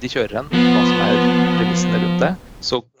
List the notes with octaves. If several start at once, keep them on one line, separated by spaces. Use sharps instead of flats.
F3 B3